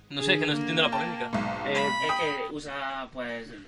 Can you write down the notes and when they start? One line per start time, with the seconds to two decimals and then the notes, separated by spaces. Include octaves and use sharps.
0.19 G#4
0.53 A#3
0.92 G5 A5
1.33 B1 G#2
1.75 B5
2.09 G5 D#6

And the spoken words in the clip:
No sé, que no se entiende la polémica. Eh, Es que usa, pues,